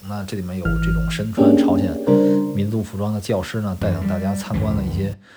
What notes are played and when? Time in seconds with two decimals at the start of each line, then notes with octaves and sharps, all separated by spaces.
0.65 G#1 E3 F6
1.37 A#3 C#4 D4 G4 G#4
2.07 C#3 G3 D4 A#4 C5
3.81 F#2 E3
4.01 G3
4.54 C#2 F#2 E3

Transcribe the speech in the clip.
那这里面有这种身穿朝鲜民族服装的教师呢，带领大家参观了一些